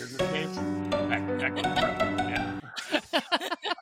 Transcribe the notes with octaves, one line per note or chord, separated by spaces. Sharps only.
F#3 C#5
G2
G2 D5
B3
F#3 F#5
F#5
E5
G2 E5
F#5
G5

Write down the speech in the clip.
business case? That, that goes great. Yeah.